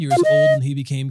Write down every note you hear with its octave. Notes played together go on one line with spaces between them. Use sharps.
F5
F4
D#5